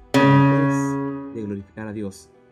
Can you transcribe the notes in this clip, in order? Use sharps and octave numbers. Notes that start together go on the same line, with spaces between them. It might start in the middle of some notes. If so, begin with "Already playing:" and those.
C#3